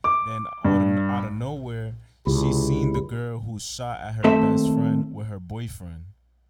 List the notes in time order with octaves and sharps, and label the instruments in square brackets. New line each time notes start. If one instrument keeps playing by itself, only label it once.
[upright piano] D6
G2
[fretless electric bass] C#2 [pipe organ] C3 E4
[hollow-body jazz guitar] D#2 A3 C4 A4 E5